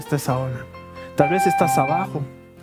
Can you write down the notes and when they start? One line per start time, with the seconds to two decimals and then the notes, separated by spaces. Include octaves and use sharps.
1.20 G5